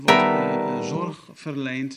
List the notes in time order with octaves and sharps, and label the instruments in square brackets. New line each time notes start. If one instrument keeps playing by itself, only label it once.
[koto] D#3 G3 A3 [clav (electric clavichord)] B3 E5 A#5 [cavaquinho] A#4 B5